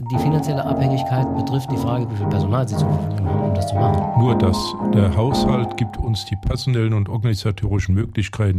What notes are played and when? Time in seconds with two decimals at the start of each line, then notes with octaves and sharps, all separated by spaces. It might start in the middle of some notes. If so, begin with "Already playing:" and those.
0.06 A#5
0.13 F#1 F2 C#3 G5 A5
0.26 G#5 A#5
0.39 F#5 G#5
0.47 E5
0.52 D#5 F5
0.64 F#1 F2 C#3 E5 F#5
0.78 G#5
0.82 F5 G5
0.99 G5 A5
1.17 F#1 F2 C#3 G#5 A#5
1.34 G5 A5
1.51 F#5 G#5
1.68 F#1 F2 C#3 A#5
1.80 B5
1.91 G#5 A#5
2.20 G1 G2 D#3 G#3
2.72 G1 G2 D#3 G#3
3.23 G1 G2 D#3 G#3
3.40 D5 E5
3.58 D#5 F5
3.70 G#5
3.75 G1 G2 D#3 G#3 F5 G5
3.89 F#5 G#5
4.01 G5 A5
4.14 G#5 A#5
4.27 A#1 G#2 F3 G#3 C4 A5 B5
4.53 A#5 C6
4.66 A5 B5
4.79 A#1 G#2 F3 G#3 C4 G#5 A#5
5.22 A#5
5.31 A#1 G#2 F3 G#3 C4 G5 A5
5.47 G5 A5
5.65 F#5 G#5